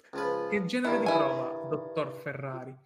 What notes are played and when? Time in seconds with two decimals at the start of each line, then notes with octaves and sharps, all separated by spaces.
0.13 C#2 F3 B4
0.85 G2 D#3 E4
1.06 E4 G#5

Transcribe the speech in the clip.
Che genere di prova, dottor Ferrari?